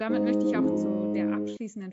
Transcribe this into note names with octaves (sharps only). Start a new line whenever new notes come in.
G#2
G#2
F2
G#2
G#2